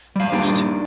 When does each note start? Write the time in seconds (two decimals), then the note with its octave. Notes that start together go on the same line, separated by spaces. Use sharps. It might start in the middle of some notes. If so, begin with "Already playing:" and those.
0.16 G3 F5
0.32 G3 A#3 D4 D#4 G4